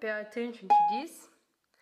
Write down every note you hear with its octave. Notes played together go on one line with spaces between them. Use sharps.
G#5